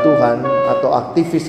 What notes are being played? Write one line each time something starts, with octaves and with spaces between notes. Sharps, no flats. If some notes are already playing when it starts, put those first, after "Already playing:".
Already playing: D5
C#5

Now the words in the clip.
Tuhan, atau aktivis